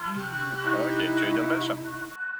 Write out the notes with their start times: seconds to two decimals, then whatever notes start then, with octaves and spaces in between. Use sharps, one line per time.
0.16 C3 G4
0.62 D#4 E4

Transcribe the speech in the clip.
Окей, что, идем дальше?